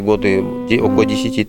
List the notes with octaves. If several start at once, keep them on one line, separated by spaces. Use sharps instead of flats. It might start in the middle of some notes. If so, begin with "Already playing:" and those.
B3
C4